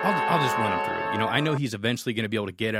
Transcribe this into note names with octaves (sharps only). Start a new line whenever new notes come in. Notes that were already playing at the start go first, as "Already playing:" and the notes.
Already playing: G#3 C4 F#4 A4 C#5
A3 C4 D#4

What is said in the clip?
I'll I'll just run him through. You know, I know he's eventually going to be able to get it.